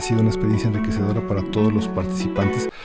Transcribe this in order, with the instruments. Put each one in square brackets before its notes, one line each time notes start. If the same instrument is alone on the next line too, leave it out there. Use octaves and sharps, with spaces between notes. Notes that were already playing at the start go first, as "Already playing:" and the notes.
Already playing: [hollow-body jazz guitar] F#4 A4
F#3
F#3
E4
A3
F#3
F#3
E4
A3
F#3
F#3
E4
B4
A3 F#4 A4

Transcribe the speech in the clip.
sido una experiencia enriquecedora para todos los participantes,